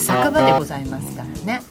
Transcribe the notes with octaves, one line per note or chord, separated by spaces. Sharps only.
B2
C3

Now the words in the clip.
酒場でございますからね。